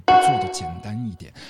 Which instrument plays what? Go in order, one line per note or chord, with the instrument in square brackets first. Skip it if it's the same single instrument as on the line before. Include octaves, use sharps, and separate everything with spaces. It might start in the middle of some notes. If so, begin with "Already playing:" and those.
[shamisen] F#4